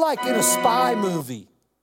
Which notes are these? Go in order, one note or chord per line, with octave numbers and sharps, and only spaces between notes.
F3 F#3 B3 D#5 F#5 B5